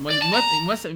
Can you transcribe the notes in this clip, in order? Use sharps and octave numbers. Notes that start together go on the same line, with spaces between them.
D5
A5
A#5